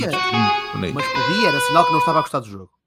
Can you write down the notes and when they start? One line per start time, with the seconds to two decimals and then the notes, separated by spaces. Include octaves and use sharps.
0.13 F#4
0.34 G#4
1.00 C5
1.15 B4